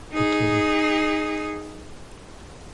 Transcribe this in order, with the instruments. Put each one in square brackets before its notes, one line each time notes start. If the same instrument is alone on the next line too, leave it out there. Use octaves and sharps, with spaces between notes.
[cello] D#4 G#4